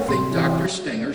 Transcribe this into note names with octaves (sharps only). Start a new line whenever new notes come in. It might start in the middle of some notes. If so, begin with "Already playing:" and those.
C3 C6
E3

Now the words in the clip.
think Dr. Stenger